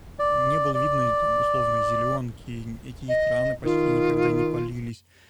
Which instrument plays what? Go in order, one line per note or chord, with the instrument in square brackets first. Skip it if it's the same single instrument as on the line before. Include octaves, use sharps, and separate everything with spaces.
[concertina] D5
D5
[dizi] D#5
[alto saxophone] D#3 [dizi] F4